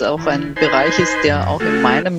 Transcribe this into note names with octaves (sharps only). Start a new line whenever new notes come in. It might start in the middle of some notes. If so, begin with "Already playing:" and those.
E3
D#4 B4 C5 G#5 C6
F#2
A3 F4 F#4 G#4 A4